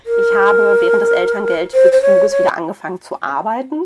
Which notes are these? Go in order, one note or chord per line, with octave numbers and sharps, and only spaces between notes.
A#4
C5
C5
C#5
C#5